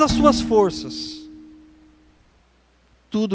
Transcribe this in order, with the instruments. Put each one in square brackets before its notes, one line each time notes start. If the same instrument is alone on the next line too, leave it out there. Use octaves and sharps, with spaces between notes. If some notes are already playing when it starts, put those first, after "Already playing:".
[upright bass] A#3 D#4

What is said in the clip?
as suas forças. Tudo